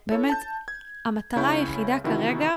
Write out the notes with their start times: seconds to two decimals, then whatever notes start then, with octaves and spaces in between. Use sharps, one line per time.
0.11 E4 A4 C#5
0.30 A5 G6
0.68 G#6
1.35 C#2 C#3 C#4 E4 C#6 G6
2.04 C3 D#3 E3 D#4 E4 F#4